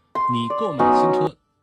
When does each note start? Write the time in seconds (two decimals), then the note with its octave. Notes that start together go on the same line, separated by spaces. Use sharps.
0.15 C6
0.50 D5
0.79 F#3 B3 C#4 D#4